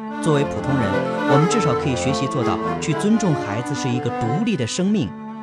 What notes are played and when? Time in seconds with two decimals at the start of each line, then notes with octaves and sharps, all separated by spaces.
0.09 D4
0.26 F3
0.42 F2 F4
0.55 G#4
0.59 D4
0.67 F4
0.76 C3 A4
0.92 F3 B4
1.04 A4
1.08 D4
1.17 B4
1.25 D3 A4
1.40 D3 G#4
1.50 A4
1.58 F2
1.75 F2
1.91 F3
2.07 A3
2.25 A2
2.40 A3 G#4
2.57 E2
2.65 F4
2.74 D3
2.90 G#3 E4
3.07 G#3
3.15 F4
3.23 G#3
3.40 D4
3.57 B3
3.73 B3
3.90 D3
4.06 B3
4.23 D3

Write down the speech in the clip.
作为普通人，我们至少可以学习做到去尊重孩子是一个独立的生命，